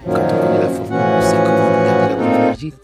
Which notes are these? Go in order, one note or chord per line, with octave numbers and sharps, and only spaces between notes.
F#2 A#2 D#3 F3 F#3
A2 E3 F3 C#4 F#4 F#5
A#2 A#3 C4 D#4 F4 A4